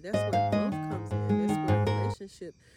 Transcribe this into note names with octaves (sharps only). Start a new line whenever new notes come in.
G#2 D#5
G#2 F5
G#3 D#5
D#3
G#2
G#2
G#3
D#3
G#2
G#2 A#4